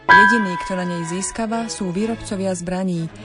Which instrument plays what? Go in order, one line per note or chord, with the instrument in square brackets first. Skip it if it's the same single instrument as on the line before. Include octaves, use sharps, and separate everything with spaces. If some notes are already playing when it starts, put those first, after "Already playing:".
[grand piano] B5 G6 G#6